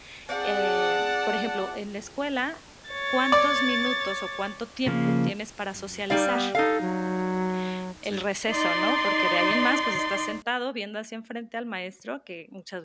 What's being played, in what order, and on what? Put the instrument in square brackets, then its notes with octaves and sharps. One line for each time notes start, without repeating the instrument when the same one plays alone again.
[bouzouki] C4 F4 G#4 [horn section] D5 F#5 A5
[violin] C#5 A6
[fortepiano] D5
[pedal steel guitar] C#3 F3 A#3
[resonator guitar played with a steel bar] G3 D5 F5 [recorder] D#4
[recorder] B3
[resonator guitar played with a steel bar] D#4 F5 [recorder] A4
[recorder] F#3
[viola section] D#4 D5 C6